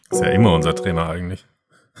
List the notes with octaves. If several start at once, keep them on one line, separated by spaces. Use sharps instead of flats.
F#3 B4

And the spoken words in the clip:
Ist ja immer unser Thema eigentlich.